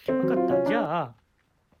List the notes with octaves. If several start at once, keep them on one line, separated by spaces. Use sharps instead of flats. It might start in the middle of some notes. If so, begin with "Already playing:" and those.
C4
F#3
F4
C#4
D4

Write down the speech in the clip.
分かった。じゃあ